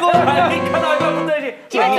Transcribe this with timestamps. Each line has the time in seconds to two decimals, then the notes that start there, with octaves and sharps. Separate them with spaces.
0.14 G2 B2 F3
0.50 C4 C5 C#5
1.00 E3 E4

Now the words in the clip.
郭台铭看到一半不对劲，